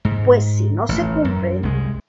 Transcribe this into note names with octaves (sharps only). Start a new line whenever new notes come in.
G#2
A1
F#2
C2 G#3